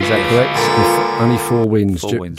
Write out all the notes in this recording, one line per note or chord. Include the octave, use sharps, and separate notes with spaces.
F4 B4
A#2 D3 G5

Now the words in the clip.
Is that Yes. correct? And f- only four wins, Four du- wins.